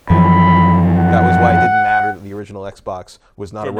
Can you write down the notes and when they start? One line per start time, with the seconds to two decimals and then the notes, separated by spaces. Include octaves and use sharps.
0.10 F#2 E3 F3 B5
0.97 F#5